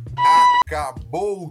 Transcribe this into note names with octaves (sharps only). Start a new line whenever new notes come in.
B5